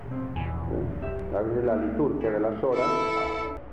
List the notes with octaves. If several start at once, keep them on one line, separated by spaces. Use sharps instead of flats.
B2 C4
E2 B2 E3 G#5
B1 G4 E5
A#3
E3
E4 A4